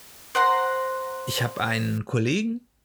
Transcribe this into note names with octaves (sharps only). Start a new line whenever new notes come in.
C5 F#5 A#5 C6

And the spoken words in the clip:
Ich habe einen Kollegen